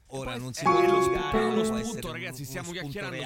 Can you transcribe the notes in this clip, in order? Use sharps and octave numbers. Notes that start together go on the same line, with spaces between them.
F#3 F4 G#5 C#6
A3 F#4
A3